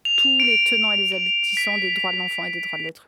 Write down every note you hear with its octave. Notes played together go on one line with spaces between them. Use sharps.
F7
D7
F7
B6